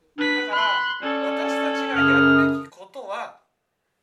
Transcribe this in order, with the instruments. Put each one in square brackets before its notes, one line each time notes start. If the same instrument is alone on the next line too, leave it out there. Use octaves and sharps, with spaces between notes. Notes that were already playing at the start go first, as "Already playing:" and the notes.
[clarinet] D4 [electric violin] B4 B6
[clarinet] B5 [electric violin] C6 F#6
[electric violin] C#4 A4 [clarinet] D5
[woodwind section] F#2 C#3 D#6 [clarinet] F6